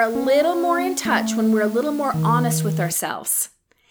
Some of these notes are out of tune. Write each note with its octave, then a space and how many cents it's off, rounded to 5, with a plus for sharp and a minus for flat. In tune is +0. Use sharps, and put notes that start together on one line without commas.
C#4 -25
A3 +10
D#3 +35